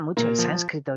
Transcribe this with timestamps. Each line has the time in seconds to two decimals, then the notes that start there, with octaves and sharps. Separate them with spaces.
0.17 A#2 A#3
0.38 F3